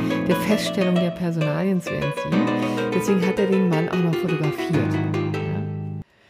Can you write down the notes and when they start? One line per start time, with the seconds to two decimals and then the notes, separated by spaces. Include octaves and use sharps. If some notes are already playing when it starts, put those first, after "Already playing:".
Already playing: A#2 F3 A3 C4 D#4
0.10 B4 C#5
0.31 B4 C#5
0.51 D5 E5
0.66 D5 E5
0.81 C#5 D#5
0.96 D5 E5
1.41 C5 D5
1.87 C5 D5
2.02 B4 C#5
2.17 B4 C#5
2.32 B2 G#3 B3 D#4 C5 D5
2.47 C5 D5
2.62 C#5 D#5
2.77 A#4 C5
2.92 A4 B4
3.08 G#4 A#4
3.22 A4 B4
3.38 A#4 C5
3.52 A4 B4
3.73 G4 A4
3.93 F#4 G#4
4.13 F4 G4
4.28 F#4 G#4
4.43 F4 G4
4.58 E4 F#4
4.73 G#2 D#3 F#3 F4
4.94 E4 F#4
5.14 F4 G4
5.34 G4 A4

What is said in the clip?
der Feststellung der Personalien zu entziehen. Deswegen hat er den Mann auch noch fotografiert, ja